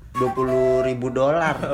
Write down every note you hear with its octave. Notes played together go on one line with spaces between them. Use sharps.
C#6
G5
C6
E5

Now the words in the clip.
20 ribu dolar.